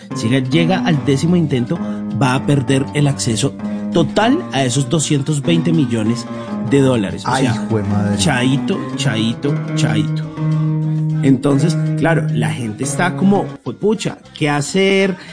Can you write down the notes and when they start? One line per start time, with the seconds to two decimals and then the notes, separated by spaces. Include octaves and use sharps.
0.11 C3
0.52 B2
0.72 B2
0.93 G2
1.75 G#2
2.37 G2
2.68 G2
2.98 G2
3.59 G#2
4.21 A#2
5.45 B2
6.06 A#2
6.27 A#2
6.47 G#2
6.68 G2
7.28 A2
7.49 G#2
7.70 G2
7.90 F#2
8.06 G#2
8.21 A2
8.37 A#2
8.52 B2
8.72 C3
8.93 C#3
9.13 E3
9.44 D#3
9.56 E3
9.68 D#3
10.37 D#3
11.50 E3
11.59 D#3
12.83 C#3
13.35 C#3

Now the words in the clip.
Si llega- al décimo intento, va a perder el acceso total a esos 220 millones de dólares. O Ay, sea, jue madre. chaito, chaito, chaito. Entonces, claro, la gente está como, pues pucha, ¿qué hacer?